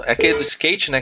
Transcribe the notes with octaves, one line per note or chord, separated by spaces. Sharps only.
A4